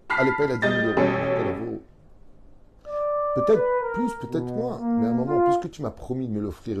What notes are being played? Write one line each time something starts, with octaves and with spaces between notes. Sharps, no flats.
A5 B5 F6 B6 C7
G3 D#5 G6 A6
A1 B2 G3 C#4 A4
D5
B4
A#4
B2
A#3
F4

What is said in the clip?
allez, paye la 10 000 euros, alors qu'elle en vaut peut-être plus, peut-être moins, mais à un moment, puisque tu m'as promis de me l'offrir